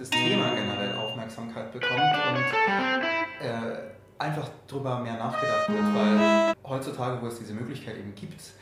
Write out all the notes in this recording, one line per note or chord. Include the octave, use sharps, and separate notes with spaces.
B2 D#4 F7
B4
F#5
D4
C#5
A4
G3
C4
E4
D#5
D#2 G#3 D#4
E4 E5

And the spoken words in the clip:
das Thema generell Aufmerksamkeit bekommt und äh, einfach darüber mehr nachgedacht wird, weil heutzutage, wo es diese Möglichkeit eben gibt